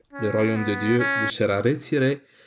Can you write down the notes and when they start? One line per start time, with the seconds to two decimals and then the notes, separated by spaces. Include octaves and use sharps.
0.13 C#4
0.56 B3
0.99 C#4